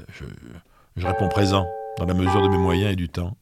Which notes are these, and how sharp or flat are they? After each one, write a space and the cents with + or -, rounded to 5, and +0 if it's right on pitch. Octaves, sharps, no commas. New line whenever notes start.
A4 +0 C#5 +0 G5 +0
G4 +0 G#5 +30 B5 -5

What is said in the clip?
euh, je, réponds présent dans la mesure de mes moyens et du temps.